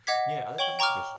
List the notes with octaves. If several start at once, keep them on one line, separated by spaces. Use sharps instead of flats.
D#5 F#5 D6 G#6 B6
C#5 G5 C#6 F#7 G7
G5 A#5 C#6 D6 F6